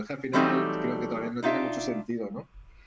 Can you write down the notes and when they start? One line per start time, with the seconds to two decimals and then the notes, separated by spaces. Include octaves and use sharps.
0.33 E3 F#3 G3 A3 C4 D#4
1.43 D4 D#4 F4 E5